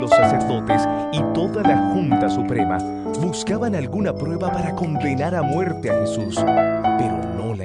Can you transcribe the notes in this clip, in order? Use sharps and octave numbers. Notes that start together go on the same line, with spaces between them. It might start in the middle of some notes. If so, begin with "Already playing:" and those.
Already playing: D4
E5
A1 F#5
D4 G5
A1
G2 G5
G2 F#5
G2 F#5
A3
G1
G1
F#3 G5
G1 F#5
E3 F#5
A1 D5
A1 E5
F#5
E5
A2 F#5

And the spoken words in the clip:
los sacerdotes y toda la Junta Suprema buscaban alguna prueba para condenar a muerte a Jesús, pero no la